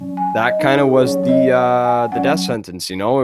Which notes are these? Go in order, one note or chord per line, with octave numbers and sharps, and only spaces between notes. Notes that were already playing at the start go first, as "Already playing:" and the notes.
Already playing: F#3 C#4
G#5
D#5
D#4
G#4
F#3 A#3 C#4 C#5
C#5
D#5
F#5
G#5
F#3 C#4 F#5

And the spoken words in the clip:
that kind of was the uh the death sentence, you know.